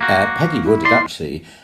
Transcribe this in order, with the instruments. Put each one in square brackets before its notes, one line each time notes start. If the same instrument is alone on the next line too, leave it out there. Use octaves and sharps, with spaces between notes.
[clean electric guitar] A#3 F#4
[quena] E4
[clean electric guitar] D5 C6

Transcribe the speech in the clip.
uh, Peggy Wood had actually